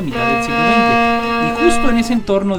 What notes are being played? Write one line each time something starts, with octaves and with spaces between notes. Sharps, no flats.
A#3
A#3
A#3
A#3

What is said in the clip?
mitad del siglo XX. Y justo en ese entorno